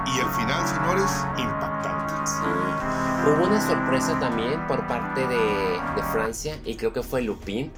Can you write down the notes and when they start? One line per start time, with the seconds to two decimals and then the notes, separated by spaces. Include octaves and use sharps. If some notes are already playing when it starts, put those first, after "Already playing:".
Already playing: C#3 F#3 A3 C#4
0.19 D#4
0.56 D4 E4
1.30 D#3 G#3 C#4
2.05 D#4
2.42 D4 E4
2.79 C3 E3 G#3 C4
3.16 F4 G4
3.53 D4 E4
4.27 E3 G3 B3
5.02 D4
5.76 D#3 G3 A#3 C#4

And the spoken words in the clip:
Y al final, señores, impactante. Sí. Hubo una sorpresa también por parte de, Francia y creo que fue Lupin.